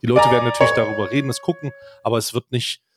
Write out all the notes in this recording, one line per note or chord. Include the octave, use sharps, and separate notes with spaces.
D5 G#5 A#5
C#5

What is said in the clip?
Die Leute werden natürlich darüber reden, es gucken, aber es wird nicht,